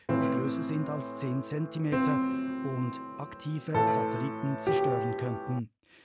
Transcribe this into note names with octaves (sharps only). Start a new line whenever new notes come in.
A2 E3 C4
C4
A2 E3 A4
G4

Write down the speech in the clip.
die größer sind als 10 cm und aktive Satelliten zerstören könnten.